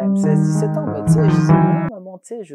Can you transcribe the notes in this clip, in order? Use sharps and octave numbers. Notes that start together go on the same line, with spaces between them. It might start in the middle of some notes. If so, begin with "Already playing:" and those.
Already playing: G3
D#3
G#3
G#2
E3
D#3
F3
E3 F#3